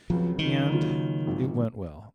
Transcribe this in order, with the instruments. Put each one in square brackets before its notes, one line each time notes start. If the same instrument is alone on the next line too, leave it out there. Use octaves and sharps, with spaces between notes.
[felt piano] C#2 C#3 F#3 C4 [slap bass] F3
[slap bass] D#3
[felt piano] C#3 F#3 A#3 C#4 F4
G#1 G#2 F3 C4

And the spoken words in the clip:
And it went well.